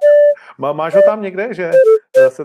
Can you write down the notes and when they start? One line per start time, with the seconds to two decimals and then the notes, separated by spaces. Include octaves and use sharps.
0.02 D5
0.94 D5
1.73 C5
1.85 A4
2.15 C5